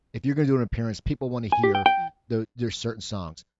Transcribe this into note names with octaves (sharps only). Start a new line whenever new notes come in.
G#5
G4
G5
G5